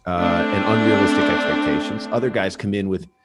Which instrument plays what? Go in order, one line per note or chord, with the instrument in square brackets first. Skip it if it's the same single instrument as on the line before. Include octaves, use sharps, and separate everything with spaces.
[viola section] A3 C4 D4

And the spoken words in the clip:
uh, and unrealistic expectations. Other guys come in with